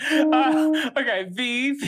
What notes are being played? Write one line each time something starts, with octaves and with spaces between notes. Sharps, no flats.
D#4
D#4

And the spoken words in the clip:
Uh, okay, B.